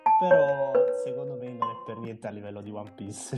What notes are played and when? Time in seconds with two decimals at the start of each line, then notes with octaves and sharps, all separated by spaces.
0.06 A5
0.31 C#5
0.75 B4
1.62 C6